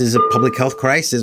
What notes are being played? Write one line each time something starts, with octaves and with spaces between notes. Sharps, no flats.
A4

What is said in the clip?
is a public health crisis